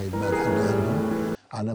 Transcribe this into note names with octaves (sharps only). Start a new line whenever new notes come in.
E3 A#4
B4
E3 G#4 A#4
A2
G3
A2
A2
E3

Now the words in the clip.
هاي المالحة اللي عندهم على